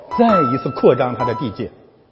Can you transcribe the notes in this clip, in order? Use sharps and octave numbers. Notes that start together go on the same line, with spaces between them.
B5
E6
B5